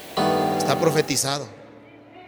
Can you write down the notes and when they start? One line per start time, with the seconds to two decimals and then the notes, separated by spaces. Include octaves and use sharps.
0.17 G2 D#3 A3 B3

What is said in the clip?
Está profetizado.